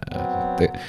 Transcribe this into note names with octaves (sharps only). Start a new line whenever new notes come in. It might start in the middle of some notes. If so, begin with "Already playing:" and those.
F#3 B3 C4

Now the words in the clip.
det,